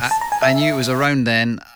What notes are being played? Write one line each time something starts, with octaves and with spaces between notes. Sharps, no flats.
A5
A#5
G#5
E5